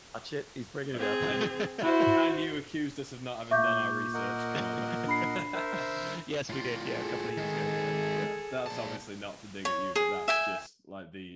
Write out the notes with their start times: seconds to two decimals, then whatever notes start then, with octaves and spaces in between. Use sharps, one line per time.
0.98 C4 G#4
1.83 E4 F#4 C5
3.51 A#2 E5 F5 C#6 D6 G6
4.14 A#4 D#5 F#5
5.06 D4 B5 C7
5.54 A#4 C5 E5
6.49 A2 F4
6.89 G#4 A4
7.37 D#3 G#3
8.66 A#2 A5
9.65 C#5
9.96 G#4
10.28 E5 G5 G#5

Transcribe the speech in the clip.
Watch it. He's bringing it up. and, uh, and you accused us of not having done our research. Come on, man. yes, we did. Yeah, a couple of years ago. Yeah. yeah, that's obviously not to dig at you, but that's just like the.